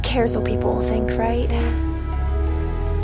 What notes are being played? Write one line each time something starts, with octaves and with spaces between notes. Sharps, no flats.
B2
A#3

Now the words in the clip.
cares what people think, right?